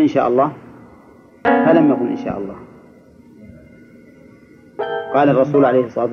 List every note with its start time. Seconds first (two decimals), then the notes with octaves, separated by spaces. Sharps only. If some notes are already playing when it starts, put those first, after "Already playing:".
1.45 A#3 B3 C#4
4.79 G#4 A#4 E5 G5 A5 G6
5.27 D3
5.54 D#5 C6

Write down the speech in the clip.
إن شاء الله. فلم يقل إن شاء الله. قال الرسول عليه الصلاة